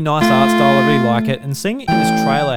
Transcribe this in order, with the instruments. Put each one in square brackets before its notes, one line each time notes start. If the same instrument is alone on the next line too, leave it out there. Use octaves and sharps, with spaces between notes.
[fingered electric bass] A3 [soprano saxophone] F4
[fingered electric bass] E3 A3 [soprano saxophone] G5